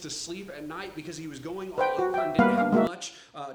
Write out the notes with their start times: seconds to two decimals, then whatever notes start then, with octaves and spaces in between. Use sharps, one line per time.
1.78 B4 C5 G5
1.99 F#4
2.14 E5 G5
2.39 G3 A#3 B3 B4 F5 F#5
2.58 D4 F5
2.72 G#3 A#3 F#4 E5